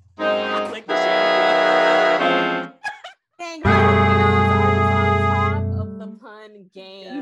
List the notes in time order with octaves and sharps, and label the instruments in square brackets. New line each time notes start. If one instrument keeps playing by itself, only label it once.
[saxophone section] F#2 G#3 C4 D#4
D#3 F#3 B3 G#4 E5 F5
E3 F3 G#3 A3 C4 C#4
[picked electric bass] F#2 B2 [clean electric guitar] G3 A3 [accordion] G#4